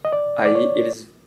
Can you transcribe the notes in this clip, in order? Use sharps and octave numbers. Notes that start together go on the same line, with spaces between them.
D#5
D5
D5
C#5